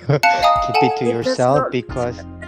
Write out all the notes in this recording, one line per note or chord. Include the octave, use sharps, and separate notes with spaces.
F5 A5 F#6 C#7 F7
D#5 F5 G#5 A#5 D#6
A4 F#5 G#5 A5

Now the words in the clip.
keep it to It yourself because